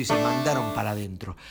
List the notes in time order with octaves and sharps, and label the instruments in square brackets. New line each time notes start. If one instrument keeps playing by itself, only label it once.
[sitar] A3 D4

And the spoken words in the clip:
y se mandaron para adentro.